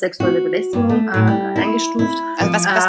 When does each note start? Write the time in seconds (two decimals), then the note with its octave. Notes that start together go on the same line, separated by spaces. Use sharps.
0.20 F#4
0.73 G2
0.89 A3
1.14 A2
1.27 G3
1.56 E4
1.99 E4
2.40 F3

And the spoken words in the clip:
sexuelle Belästigung äh, eingestuft. Also was, was